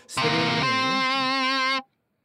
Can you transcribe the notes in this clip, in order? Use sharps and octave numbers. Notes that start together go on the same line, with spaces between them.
C3 A#3
C4